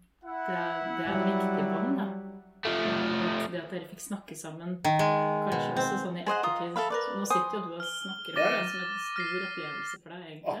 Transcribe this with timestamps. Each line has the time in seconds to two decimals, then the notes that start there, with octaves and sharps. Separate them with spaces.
0.24 E4 F#5
1.06 F#3 G3
2.65 F3 A3
4.84 D#3
4.99 G#3
5.52 B2
5.77 C4
6.26 G#4 C5 D#5 F#5
6.43 F4 A#5 D#6
6.76 A4 E5 F5 B5
6.90 A#4 B4 D5
7.30 C5 G#5 D#6
7.80 F6 G7
8.36 D6 A6 A#6 D#7
9.16 F6 A#6 C7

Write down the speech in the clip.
det, er- det er et viktig bånd. da. Og at det at dere fikk snakke sammen, kanskje også sånn i ettertid Nå sitter jo du og snakker om Ja, ja. det som en stor opplevelse for deg, egentlig.